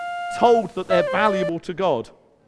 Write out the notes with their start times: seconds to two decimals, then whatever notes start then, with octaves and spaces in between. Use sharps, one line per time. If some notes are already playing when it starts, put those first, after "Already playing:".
Already playing: F5
0.91 E5
1.00 D5
1.08 C5
1.17 D5